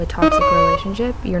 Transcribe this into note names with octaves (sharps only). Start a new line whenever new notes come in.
D#4
D#5
C#5